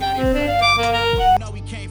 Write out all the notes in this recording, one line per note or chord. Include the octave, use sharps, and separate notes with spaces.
G5
C4
D4
F5
D6
A#3
A#4
F#5